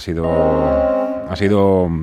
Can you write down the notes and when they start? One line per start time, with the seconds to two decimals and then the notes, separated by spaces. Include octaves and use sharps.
0.24 G#3 C4 C#4 D#5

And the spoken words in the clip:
sido ha sido